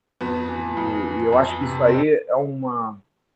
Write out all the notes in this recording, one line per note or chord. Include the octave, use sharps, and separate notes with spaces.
F2 B3
E3
F2
E3
F2
C3
C3 C4